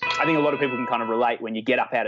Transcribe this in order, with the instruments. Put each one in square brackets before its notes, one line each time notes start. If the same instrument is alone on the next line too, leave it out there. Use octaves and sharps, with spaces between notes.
[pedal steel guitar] B4 E5